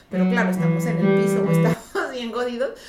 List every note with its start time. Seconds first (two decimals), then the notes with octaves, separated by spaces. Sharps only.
0.12 F#3
0.56 E3
1.00 G3
1.44 E3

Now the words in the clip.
Pero claro, estamos en el piso o estamos bien godidos,